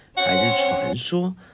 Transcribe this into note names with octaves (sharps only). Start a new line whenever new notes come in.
C4 C#4 C#5 F#5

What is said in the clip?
还是传说，